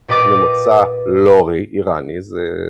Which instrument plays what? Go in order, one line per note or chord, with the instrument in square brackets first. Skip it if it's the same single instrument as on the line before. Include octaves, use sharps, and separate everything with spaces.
[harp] A#2 G4 B4 D#5 D6 A6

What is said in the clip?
ממוצא לורי איראני, זה,